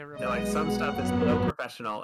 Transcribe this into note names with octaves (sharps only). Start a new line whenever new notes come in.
B1 B2 G#3 B3 D#5
F#5
G#1 F#2 F#3 B3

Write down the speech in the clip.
and, reminds like some stuff is so professional,